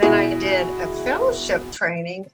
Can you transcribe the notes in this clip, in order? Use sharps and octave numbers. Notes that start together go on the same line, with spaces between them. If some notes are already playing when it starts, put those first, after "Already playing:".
B2 E4 F#4 G#4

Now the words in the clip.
then I did a fellowship training